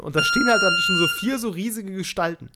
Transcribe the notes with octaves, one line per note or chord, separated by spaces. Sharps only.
F6